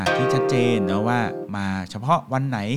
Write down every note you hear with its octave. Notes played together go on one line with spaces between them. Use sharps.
D#3 F3 G4 D#5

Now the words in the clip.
ที่ชัดเจนนะว่ามาเฉพาะวันไหน